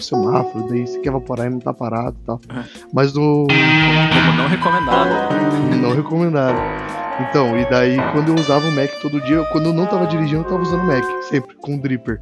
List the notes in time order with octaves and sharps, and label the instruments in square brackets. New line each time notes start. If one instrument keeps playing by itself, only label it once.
[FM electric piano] F#4
[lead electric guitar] D#3
E2
[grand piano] B5 G6
F3 C#4 F#4 B4 C5 G7
D#5 A#5
D3 G3 D#4
[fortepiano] G#1 A#4 [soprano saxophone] B3
[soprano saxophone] F4
C#4
C#5
[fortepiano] A1 E2 [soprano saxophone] D#5
[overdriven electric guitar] D5
[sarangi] D#5
G#3
[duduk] F#4 [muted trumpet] C5